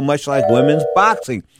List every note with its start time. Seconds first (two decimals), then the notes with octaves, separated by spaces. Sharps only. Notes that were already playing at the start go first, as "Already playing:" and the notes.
0.32 E5
0.38 D5
0.43 F#5
0.49 A#4
0.55 B4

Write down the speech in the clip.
much like women's boxing